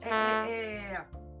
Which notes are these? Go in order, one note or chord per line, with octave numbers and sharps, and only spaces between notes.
A3